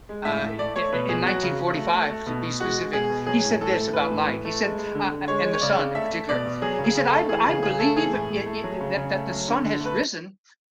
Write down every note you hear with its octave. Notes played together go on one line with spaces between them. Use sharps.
G#3
A2 E5
A2
A3 D5
A3 C#5
B2 B4
B2 G#4
F#3 F#4
C#3
C#3
A3
A3
A3
B2
B2
G#3 F#4
G#3
B2 G#4
B2
F#3 G#4
A2
A2 A4
A3
E3 B4
A2
A2
A3
G#3
G#3
D3
D3
G#3 C#5
G#3
C#5
C#3 D5
C#3
A3 E5
A3
B2 D5
B2
F#3 G#4
C#3
G#4
C#3
A4
A3
E3 G#4
C#3 G#4
C#3 G#4
A3 A4
E3 G#4
A2
A2
A3
F#3
C#3
C#3
A3
F#3
D3
D3
A3
B4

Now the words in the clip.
uh, in, in, 1945, to be specific, he said this about light. He said, uh, and the sun in particular. He said, I, I believe that, that the sun has risen